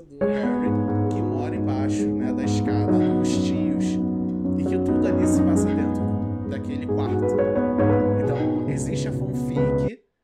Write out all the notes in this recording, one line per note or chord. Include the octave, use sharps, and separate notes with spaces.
G#3 C#5
B3
G#2
G#2
G#4
G#3
F#4
B3
D#4
G#2 D#4
G#2
G#3
B3
G#2
G#2
F#3 D#4
B3
F#2
F#2 D#4
F#3
B3
F#2
F#2
F#3
B3 D#4
C#4
F#2
D#4
F#2
D#4
G#3
B3
G#2
G#2
G#3
B3
G#2 G#4
G#2 F#4
B4
G#3
C#5
B3 C#5
G#2 C#5
B4
G#2
B2 G#4
B3 D#4
D#4
C#2
C#2 B4
B2
B3
C#2 B4